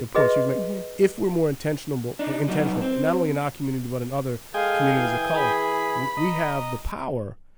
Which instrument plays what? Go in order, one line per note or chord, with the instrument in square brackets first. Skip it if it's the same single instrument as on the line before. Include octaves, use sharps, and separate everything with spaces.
[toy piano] F#4 G#4 B4 D#5 E5
[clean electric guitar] D4 D#4
F#3 G3 B3 D#4
C4
[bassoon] G#3 [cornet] A4 [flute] F5 [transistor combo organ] G5 G#5 D#6
[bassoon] E3
[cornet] G#4 [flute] B5
[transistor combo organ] D#5 [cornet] A#5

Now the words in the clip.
the point she was making. Mm-hmm. If we're more intentional, intentional, not only in our community but in other communities of color, we, we have the power